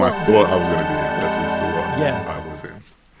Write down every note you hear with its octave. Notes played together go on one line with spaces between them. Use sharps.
F2 G3 G#3 F#5 A5 G6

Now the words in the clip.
I the- thought I was going to be in versus the what Yeah. I was in.